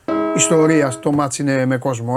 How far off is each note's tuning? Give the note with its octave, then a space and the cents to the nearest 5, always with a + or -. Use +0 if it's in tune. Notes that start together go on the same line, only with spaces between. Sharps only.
G#3 +0 E4 -40